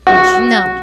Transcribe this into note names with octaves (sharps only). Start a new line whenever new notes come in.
F#4